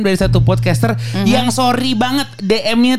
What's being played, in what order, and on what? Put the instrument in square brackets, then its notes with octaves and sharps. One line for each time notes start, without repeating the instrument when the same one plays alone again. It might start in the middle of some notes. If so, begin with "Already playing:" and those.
[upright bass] A#2 E3